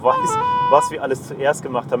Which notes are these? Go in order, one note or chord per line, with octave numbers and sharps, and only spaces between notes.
C5
B4
A4
B4
B4